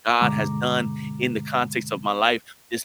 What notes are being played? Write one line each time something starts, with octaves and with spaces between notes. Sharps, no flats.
G2 B2 D3 G#3 A#5 D6